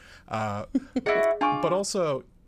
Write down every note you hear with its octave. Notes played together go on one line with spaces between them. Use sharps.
E4 F#4 G#4 D#5
D4 F4 G#5 C#6 D6